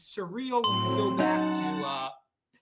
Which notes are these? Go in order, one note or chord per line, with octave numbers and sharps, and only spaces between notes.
A2 F#3 C4 C6
F#2 D#4 F#5 A5